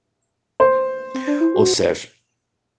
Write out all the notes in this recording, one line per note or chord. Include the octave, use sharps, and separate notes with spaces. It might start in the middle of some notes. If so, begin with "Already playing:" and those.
C5
C4
D4
E4
F#4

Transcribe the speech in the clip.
Ou seja,